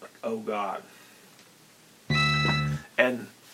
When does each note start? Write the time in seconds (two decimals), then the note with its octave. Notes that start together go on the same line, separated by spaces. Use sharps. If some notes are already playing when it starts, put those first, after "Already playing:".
2.10 D2 E6 B6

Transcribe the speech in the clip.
O God. And